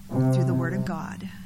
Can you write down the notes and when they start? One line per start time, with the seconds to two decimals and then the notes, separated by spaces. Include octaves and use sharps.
0.10 C3
0.52 C3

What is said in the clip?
through the Word of God.